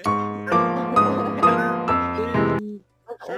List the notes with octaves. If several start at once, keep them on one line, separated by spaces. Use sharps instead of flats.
G#2 C#6
F3 A#3 D6
G#2 D#6
F3 A#3 D#6
F2 E6
C3 E3 G#3